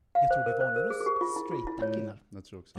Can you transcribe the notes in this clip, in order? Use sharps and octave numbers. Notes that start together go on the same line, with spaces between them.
F5
C5
A#4
C5
A#4
G#4
G#4
G4
F4
E4
F4
E4
C#5